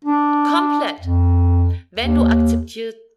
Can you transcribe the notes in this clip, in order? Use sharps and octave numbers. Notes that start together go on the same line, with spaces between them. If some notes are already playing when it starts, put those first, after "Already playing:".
D4
F2
D#2